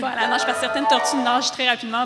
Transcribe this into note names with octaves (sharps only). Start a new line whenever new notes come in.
A4 B4 D5 G5
A3 C#4 E5 F6
D#5 E5
A4 C#5
B4 D5 F#5 A#5
D5